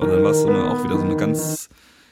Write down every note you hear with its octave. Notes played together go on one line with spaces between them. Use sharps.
D#3 A#4
B3
D#3
D#3